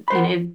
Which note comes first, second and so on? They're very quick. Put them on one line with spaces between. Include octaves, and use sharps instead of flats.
B5 C5 A#4 F#5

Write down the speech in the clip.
you know